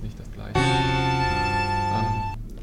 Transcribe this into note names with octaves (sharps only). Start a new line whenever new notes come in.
D#2 C3 F3 C#4 F#4 A5
G2